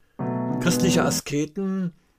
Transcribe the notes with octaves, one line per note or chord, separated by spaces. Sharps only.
B2 F#3 A3
B2
G#3 B3
E2
F#3
G#3